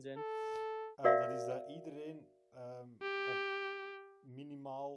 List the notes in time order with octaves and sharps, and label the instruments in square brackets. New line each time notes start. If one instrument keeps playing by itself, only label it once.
[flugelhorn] A4
[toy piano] F#4 A#4 D5 E5 F5
[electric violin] G4